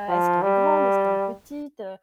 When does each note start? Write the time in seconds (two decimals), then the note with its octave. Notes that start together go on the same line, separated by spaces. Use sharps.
0.09 F3
0.42 G3